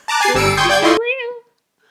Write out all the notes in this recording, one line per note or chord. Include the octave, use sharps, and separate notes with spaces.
A5 A#5 D6 F#6
G#5 A6 C7
G1 G3 E6 C#7 D7
G5 C6 C#6 D#6 G6 G#6
D5 G5 G6 G#6
E4 F4 D#5 C6 C#6